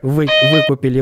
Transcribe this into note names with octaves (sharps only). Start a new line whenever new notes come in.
D#5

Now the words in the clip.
Вы, выкупили.